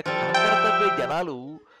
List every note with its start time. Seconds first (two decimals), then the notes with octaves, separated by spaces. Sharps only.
0.06 F3 G3 A4
0.34 E5 G5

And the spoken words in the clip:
కంకర తవ్వే జనాలు